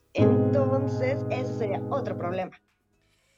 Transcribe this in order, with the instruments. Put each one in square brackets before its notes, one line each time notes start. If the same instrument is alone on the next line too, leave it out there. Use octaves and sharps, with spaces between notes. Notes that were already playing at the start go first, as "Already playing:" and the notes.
[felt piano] G#2 B2 C4 G#4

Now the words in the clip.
entonces ese sería otro problema.